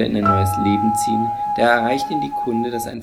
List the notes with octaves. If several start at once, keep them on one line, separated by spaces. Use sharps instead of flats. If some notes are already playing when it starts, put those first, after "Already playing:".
E5 G#5 E6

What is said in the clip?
er in ein neues Leben ziehen, da erreicht ihn die Kunde, dass ein